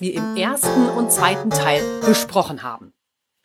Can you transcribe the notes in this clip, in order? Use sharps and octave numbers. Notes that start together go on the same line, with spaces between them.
A3
F3 G3 A3 C#4
C#3 F#3 G4
D3 C#4
A#3 C5 A#5
A#3 D#4 A#4 D5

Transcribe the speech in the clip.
wir im ersten und zweiten Teil besprochen haben.